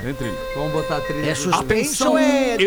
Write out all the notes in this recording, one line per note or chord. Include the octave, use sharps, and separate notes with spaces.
C5
C4 C#4 E5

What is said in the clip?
Tem trilha. Vamos botar a trilha. É do- suspense ou é de